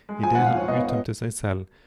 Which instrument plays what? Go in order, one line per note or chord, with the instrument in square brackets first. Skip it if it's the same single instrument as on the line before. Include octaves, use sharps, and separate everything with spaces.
[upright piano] G#3
F3 G#5
G#2 F#5
F5
F3 C#5
B3 D#5
B3